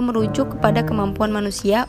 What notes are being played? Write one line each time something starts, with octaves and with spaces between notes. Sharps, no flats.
A2 D3
D#3